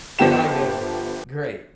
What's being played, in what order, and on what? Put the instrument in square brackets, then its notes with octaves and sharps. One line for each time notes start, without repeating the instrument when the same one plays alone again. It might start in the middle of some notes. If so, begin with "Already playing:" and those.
[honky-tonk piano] G1 F3 B3 G4 E7